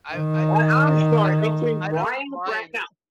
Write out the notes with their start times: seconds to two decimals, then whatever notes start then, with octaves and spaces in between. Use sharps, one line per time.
0.13 D#3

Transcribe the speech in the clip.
I, I I'm I- sorry, I don't- between I Brian mind- Cranston,